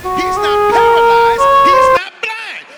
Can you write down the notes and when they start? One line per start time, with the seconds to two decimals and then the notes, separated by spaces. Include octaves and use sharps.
0.04 F#4
0.37 G#4
0.72 A#4
1.39 C#5
1.73 C5